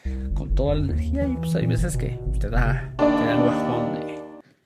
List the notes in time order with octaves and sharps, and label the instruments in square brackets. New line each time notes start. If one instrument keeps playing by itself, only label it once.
[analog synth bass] C2
G1
G1
F#2
D#2
E3
A#2
G1
B2
G#1
F1
C3
[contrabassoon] D#2 [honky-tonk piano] D4 D5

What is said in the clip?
con toda la energía y pues hay veces que te da, te da el bajón de,